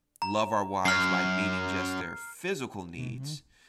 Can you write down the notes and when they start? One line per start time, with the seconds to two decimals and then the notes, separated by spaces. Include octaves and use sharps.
0.22 A#5
0.85 F#2 F6 C7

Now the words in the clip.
love our wives by meeting just their physical needs,